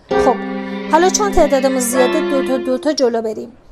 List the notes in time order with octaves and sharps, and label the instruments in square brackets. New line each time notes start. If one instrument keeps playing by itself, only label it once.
[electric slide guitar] G3 [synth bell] C4 G#4 C5 [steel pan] G4
[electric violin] F4 [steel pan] C#5 E5 A5